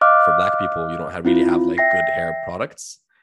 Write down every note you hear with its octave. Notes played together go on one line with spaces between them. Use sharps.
D#5 F5 D6 F6 F#6
C4 E4 F4
E5 G5 A#6 C7